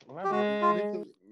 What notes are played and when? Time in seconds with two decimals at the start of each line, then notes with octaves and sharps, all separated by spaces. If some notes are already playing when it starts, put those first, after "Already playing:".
0.24 G4
0.31 G#3 F#4
0.62 F4